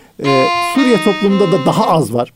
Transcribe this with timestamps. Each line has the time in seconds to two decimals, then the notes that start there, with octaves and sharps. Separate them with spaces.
0.24 F4
0.76 D#4
1.29 C4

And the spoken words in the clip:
Ee, Suriye toplumunda da daha az var.